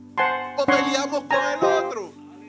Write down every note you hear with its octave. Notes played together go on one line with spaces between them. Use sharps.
C5 F#5 G#5 A5 C6
C#4 D4 C#5 F#5 C6 C#6
C5 G#5 A#5
F4 G4 C5